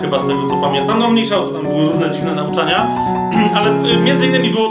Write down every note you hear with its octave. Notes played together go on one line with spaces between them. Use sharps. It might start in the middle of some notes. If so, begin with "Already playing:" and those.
Already playing: F#3
C#6
C#3
B5
F#3 A5
G#5
C#3
B5
C#3
C#3
F#3 D5
F#3
F#3
F#3
F#5
B2 G#5
A5
F#3
A5
F3 G#5
C#3
F3
C#3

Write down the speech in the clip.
chyba z tego co pamiętam. No mniejsza, to tam były różne dziwne nauczania, ale e, między innymi było